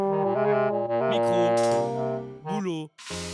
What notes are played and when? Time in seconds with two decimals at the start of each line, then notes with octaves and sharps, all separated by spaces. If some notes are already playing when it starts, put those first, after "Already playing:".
Already playing: G3
0.10 D#3
0.24 A#2
0.35 C3 G#3
0.46 C#3
0.53 C3
0.71 A#2
0.88 A#2 A#3
1.01 C3
1.14 A#2
1.93 C3
2.46 D#3